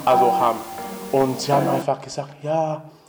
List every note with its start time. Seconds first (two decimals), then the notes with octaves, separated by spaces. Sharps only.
0.10 F#3 E4 G5 B5
0.41 F4
0.78 A#3
1.52 F#3 B3 C4 E4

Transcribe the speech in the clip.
also haben. Und sie haben einfach gesagt, ja,